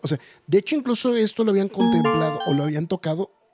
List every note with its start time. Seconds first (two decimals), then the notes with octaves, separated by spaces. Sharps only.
1.80 A#3 G#5
2.04 A4 F5 C6 D6
2.40 G5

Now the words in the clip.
O sea, de hecho, incluso esto lo habían contemplado o lo habían tocado